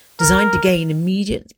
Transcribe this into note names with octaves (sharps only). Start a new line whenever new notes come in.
A#4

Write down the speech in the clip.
designed to gain immediate